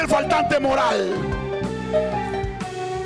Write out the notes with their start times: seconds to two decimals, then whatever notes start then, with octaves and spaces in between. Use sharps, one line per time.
0.10 D#5
0.24 G5
0.30 F5
0.50 D5
0.71 D#5
0.91 D5
1.12 C5
1.32 C5
1.53 D5
1.93 D#5
2.13 G#5
2.34 G5